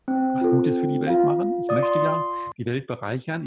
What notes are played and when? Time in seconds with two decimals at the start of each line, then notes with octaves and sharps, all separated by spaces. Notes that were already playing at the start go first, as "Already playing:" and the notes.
0.08 C4
0.41 F4 A4
1.07 F4 F5
1.69 D5 D#6
1.83 C6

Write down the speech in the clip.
was Gutes für die Welt machen. Ich möchte ja die Welt bereichern.